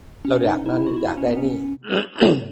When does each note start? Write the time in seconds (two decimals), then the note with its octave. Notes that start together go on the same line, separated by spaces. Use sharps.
0.25 C#4
0.46 D#4
0.66 E4
0.76 E4
0.86 F#4
0.96 E4
1.07 D#4
1.17 C#4
1.27 B3
1.37 C#4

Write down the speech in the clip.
เราอยากนั้นอยากได้นี่